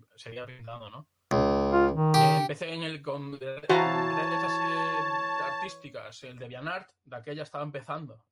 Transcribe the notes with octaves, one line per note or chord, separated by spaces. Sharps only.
C#2
F4
D#3
G4
E3 F#4 C5 C#5 F5 A5 A#5